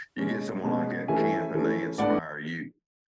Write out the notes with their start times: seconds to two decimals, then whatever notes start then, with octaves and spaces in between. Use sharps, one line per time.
0.18 B2 G#3 C#4
0.64 B2 G#3 C#4
1.08 E3 A3 C#4 E5 G#5
1.54 E3 A3 C#4
1.98 A2 G#3 B3 D4 D5 F#5